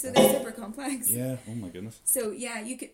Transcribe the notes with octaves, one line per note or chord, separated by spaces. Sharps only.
E3 G#3 B3 C4 F#4 C5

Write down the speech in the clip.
so they're super complex. Yeah. Oh my goodness. So yeah, you could.